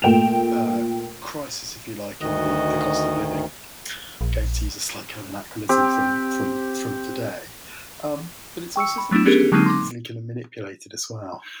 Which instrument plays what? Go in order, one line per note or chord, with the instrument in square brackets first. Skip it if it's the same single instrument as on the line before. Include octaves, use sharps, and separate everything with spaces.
[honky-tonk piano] A#2 A3 G5 E7 F7
[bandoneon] D2 D#3 [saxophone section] F#4 D#5
[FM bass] A#1
[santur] C4 G4
[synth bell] G5 C#6 E6 C#7
B5
F#3 A3 B3 D4 E4
B3 C#4 D4 G4 G#4 A#4
D3 F#3 G#3 A#3 C4 D#4
C6 D6